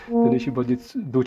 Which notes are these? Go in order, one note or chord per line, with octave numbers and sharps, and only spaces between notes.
A#3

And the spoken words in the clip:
den ich über die, durch